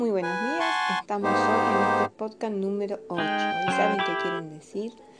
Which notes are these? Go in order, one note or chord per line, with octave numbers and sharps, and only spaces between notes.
B4 G#5
F#5 G#5 A5 C6 C#6
G#2 A#3 B3 D#4 G4 C5
G#3 D#4 G5
F#3 C#4 C5
E4 G4 D6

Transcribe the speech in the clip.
Muy buenos días, estamos hoy en este podcast número 8 y saben qué quieren decir,